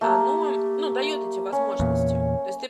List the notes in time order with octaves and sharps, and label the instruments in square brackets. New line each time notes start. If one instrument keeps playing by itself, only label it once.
[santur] A3 A#3 [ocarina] G4
[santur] C#4 [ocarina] C#5
[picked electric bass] E2 A#2